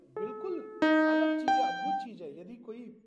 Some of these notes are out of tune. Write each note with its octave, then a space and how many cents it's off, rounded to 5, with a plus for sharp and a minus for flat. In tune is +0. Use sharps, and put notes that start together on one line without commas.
A4 -40
D#4 +5
G5 -5